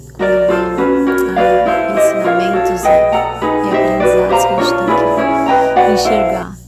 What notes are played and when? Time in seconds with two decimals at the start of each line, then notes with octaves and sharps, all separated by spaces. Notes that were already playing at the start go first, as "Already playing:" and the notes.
0.19 F#4 A#4 D5
0.48 F4 A4 C5
0.77 C#4 F#4 B4
1.06 F#4 A#4 C#5
1.36 F#4 B4 D5 F5
1.66 E4 A4 C5 F5
1.95 E4 G4 C5 D#5
2.24 F4 A#4 C#5 F5
2.53 F#4 A4 C#5 F5
2.83 G#4 B4 D#5 G5
3.12 A4 D5 F#5 A#5
3.41 D#4 G#4 B4
3.71 D#4 G4 C5 E5
4.00 F#4 B4 D5
4.29 G4 C5 F5 A#5
4.58 D4 F4 A#4 C#5
4.88 E4 G#4 B4 D5
5.17 C#4 E4 G#4 C#5
5.46 B4 D#5 G5 A#5
5.76 F#4 B4 D5 F#5
6.05 E4 A4 C5 F5